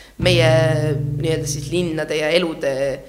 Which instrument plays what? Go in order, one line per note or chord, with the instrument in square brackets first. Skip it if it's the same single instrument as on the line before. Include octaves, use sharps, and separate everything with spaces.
[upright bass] B1 D3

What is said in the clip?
meie nii-öelda siis linnade ja elude,